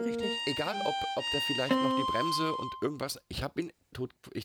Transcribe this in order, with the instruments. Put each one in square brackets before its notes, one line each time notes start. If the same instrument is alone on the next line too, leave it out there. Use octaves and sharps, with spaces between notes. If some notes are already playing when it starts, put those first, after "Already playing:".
Already playing: [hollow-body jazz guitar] A#3
[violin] A#5
G5
A#5
[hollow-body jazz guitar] C4 [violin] C6